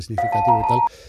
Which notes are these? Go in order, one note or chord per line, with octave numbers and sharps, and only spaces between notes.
F5
A5
A#5
A5